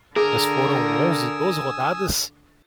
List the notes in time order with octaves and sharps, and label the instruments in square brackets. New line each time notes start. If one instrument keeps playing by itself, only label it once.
[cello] D3 [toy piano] G#4 [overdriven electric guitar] A#4 [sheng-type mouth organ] G#5 D#6 E6